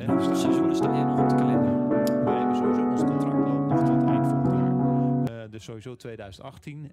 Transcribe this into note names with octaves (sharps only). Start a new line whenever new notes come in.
F#3 C#4 E4
F#3 C#4 E4
C#3 G#3 B3 F#4 A4
C#3 G#3 B3 F#4 A4
B2 A3 D4
B2 A3 D4
G#3 B3 F#4 A4
G#3 B3 F#4 A4
D3 G#3 C#4
D3 G#3 C#4
C#3 E3 B3 E4
C#3 E3 B3 E4
C#3 F#3 B3
C#3 F#3 B3